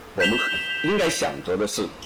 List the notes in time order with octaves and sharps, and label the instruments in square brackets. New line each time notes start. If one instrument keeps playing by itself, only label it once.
[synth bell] G6 B6 E7 F7 G7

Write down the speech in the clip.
我们应该想着的是